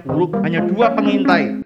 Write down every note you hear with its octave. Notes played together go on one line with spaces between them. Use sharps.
C3 D#3
G3 A#3
F3 G#3
A#3 C#4
C#4
G#3 C4
C#4
G#3 C4